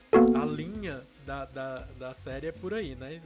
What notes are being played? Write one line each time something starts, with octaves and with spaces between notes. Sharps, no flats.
A#3 B3 F#4 A4